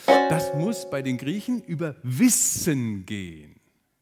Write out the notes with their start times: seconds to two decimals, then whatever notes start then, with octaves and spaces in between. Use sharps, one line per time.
0.08 C#4 F#4 C5 D5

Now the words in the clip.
Das muss bei den Griechen über Wissen gehen.